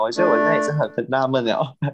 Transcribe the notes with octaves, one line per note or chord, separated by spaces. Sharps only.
A3 D4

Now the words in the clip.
我觉得我现在也是很很纳闷了。